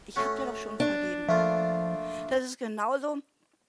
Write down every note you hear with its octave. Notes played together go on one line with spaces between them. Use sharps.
A3 C#4 F#4
D4
F3 A3 A#3 F4 E5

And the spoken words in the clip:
Ich habe dir doch schon vergeben. Das ist genauso,